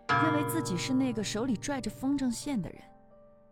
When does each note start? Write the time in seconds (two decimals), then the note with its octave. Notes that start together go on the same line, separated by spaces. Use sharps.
0.09 G2 A#2 C#3 A#3 D4